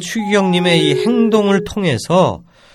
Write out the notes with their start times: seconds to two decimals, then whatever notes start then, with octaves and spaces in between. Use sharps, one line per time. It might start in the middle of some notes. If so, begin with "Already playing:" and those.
0.19 G#5
0.51 F#4
0.79 G#4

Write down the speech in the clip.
추기경님의 이 행동을 통해서